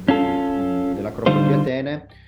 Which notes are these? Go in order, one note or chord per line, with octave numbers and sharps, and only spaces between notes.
C#4 F4 A4
D3 G3 D#4 F4 C5